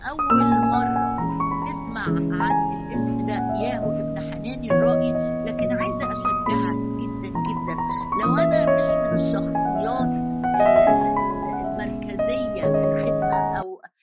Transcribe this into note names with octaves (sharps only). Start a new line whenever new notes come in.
D#6
A#2 A#3 C#4 E6
G#5
G#5
G#5
F#5
G#5
E3 G#3 C#4 A#5
B5
C#6
B5
A#5
C#3 E3 G#3 C#4
A#5
G#5
A#2 G#3 C#4
F#5
E5
D#5
D#3 A#3 C#4 D#5
E3 B3 C#5
C#5
D#5
D#5
A#2 F#3 B3 D#5
C#6
D#6
D#6
A#2 G#3 C#4 B5
E3 B3 A#5
B5
B5
C#6
A#5
B5
B5
C#6
E3 A#3 C#4 D#6
E5
D#5
C#5
D#5
E3 A#3 C#4
G#5
F#5
E5
F#5
E3 B3
F#5
G#5
D#5
E5
E5
C#3 G#3 C#4 G#5
G#5
B5
B5
G#5
F#5
E5
B2 G#3 C#4
D#5
D#3 G#3 C#4 C#5
D#5
C#5
C#5
D#5
F#5
A#5
G#5